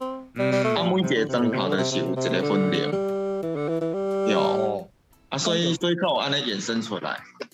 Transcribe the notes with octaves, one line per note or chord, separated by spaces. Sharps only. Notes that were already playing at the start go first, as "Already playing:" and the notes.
Already playing: C4
G3
G3
A3
G3
C3
D3
C3
A2
C3
D3
C3
C3
C3
D3
G3
E3
D3
E3
E3
G3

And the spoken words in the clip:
嗯，啊每一个钟头都是有一个分量，有哦，啊，所以所以靠安尼衍生出来。